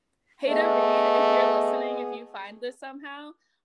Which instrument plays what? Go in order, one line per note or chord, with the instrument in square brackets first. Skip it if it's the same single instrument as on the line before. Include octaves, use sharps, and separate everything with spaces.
[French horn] A3 [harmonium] B3 G#4 [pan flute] D#5